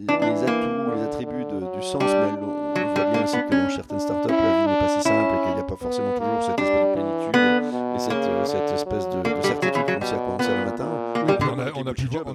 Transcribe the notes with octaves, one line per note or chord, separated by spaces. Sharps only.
E3 D4
D4
A#3
D3
D3
F#3
G3 D4
D4
F#3
G3
A#3
B3
C#4
D4
C#4 E4
D4
C#4 E4
B3
A#3
G3 D4
E3
D3 B3
B2
C#3 A#3
D3
F#3
D3 A#3
G3
C#3 F#3
E3
F#3
B2 G3
A#2 B3
A#2
A#3
G3
D3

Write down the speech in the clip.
les atouts ou les attributs de- du sens, mais elles, on voit bien aussi que dans certaines startups, la vie n'est pas si simple et qu'il n'y a pas forcément toujours cette espèce de plénitude et cette, euh, cette espèce de, de certitude qu'on sait à quoi on sert le matin. Oui, puis on a, on, pu voir, jobs.